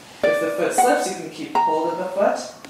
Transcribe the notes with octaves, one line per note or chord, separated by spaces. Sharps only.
D5
F#5
A#5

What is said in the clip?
If the foot slips, you can keep hold of the foot.